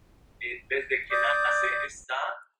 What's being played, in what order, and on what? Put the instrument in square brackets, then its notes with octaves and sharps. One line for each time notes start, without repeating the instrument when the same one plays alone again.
[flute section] D5 D6 D#6 G6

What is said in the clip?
eh, desde que nace está